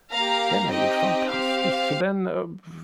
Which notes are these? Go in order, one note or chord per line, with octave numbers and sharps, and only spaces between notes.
A#3 G4 F5 A#5
C4 D#4 G4 D#5 G5
C4 G4 C5 F5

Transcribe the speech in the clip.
Den är ju fantastisk. Så den eh,